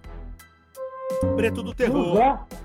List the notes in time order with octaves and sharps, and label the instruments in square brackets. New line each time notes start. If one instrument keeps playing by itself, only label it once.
[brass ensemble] C5
[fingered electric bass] F#2 C#4